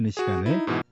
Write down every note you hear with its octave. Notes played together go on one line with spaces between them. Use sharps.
F#4 G#4
D#4 E4
G#2 B2 E3